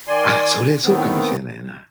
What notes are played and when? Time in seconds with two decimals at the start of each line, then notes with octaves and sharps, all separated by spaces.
0.07 D#3 D5 G#5 C6
0.84 D#2 A2 D#3 B3 C4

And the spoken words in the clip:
あ、それそうかもしれないな。